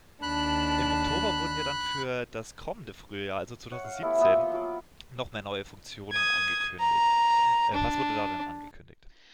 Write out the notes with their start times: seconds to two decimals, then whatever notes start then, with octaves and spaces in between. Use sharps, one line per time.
0.23 D#2 D4 A5 B5 F#6
3.72 C#5 F#5
3.84 F5
4.02 A3 B3 E4 G4
4.18 F3 A#3 B3 E6
4.52 F#3 F4 D6
6.12 D#6 G#6
6.80 A#5
7.73 D4